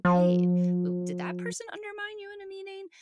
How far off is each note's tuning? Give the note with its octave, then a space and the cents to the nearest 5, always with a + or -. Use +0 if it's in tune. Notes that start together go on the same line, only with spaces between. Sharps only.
F3 +35